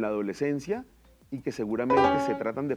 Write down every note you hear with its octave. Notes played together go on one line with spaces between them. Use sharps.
B4
G4
C#4